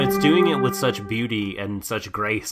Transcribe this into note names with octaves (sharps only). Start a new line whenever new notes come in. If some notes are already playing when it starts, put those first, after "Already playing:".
Already playing: G3 G4